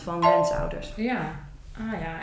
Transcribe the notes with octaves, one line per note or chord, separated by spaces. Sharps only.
D5 E5 A5 C6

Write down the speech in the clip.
van wensouders. Ja, Ah ja,